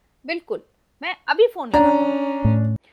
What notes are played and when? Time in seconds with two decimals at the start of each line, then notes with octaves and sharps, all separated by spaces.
1.74 C#4 D4 A#5
2.45 A2